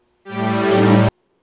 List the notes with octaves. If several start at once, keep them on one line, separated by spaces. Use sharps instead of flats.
A2 G3 G4
D#4